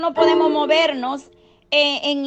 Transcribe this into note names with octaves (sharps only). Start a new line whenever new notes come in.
F4 G#4 A4 D#5 A5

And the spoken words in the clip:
no podemos movernos en